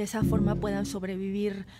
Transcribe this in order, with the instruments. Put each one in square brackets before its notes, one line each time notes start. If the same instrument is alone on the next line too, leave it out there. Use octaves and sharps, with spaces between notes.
[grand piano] F#1 F2 C#3 F3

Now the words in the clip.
esa forma puedan sobrevivir